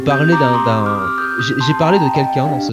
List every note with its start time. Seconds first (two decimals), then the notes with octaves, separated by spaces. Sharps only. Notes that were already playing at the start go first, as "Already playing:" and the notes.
Already playing: C4 G4
0.11 D#6 G6
0.32 A#5 D6
0.54 C6 D#6
0.86 D6 F6
1.18 D#6 G6
1.39 D#6 G6
1.60 A5 C6
1.75 A5
1.81 G5 A#5
2.14 D#5 G5
2.45 D4 G4 D5 F5